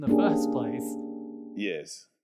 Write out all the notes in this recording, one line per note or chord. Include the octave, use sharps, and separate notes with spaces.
A#3 C#4 D4 G4 G#4